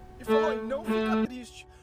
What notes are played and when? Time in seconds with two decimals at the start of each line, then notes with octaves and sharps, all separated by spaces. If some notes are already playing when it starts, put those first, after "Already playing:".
0.28 A3
0.86 A3